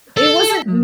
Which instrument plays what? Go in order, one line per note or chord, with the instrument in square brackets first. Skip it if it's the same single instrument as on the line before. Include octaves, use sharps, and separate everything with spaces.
[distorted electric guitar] A4